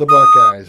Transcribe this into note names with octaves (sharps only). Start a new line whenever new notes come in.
D#6